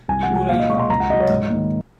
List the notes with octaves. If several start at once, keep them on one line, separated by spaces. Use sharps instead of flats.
C2 G#5
F#5
C3 F3 G#3
G#5
A#2 F5
D#5
G#3 C#6
C6
C#2 A#5
F#5
C3 F#3 D#5
C#5
G#2
D#3 A#3